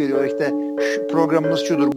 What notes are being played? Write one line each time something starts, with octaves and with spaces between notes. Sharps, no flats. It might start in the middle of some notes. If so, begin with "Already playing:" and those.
Already playing: D4
A4 C#5
D4
A4 C#5
D4
A4 C#5
D4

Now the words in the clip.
veriyorlar. İşte şu programımız şudur